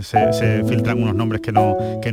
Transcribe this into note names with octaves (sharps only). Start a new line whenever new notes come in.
F#5
A2 B4 E5
A2
B3
F#3
E4
E4
F#3 C#5 F#5
A2